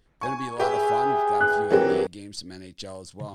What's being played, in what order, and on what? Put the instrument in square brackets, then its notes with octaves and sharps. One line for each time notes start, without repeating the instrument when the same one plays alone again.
[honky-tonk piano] G#5 C#6
[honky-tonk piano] G4 B4 E5 [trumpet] G#4
[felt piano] F#6
[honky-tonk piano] E3 F#3 C4 [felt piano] G4 A#4 B4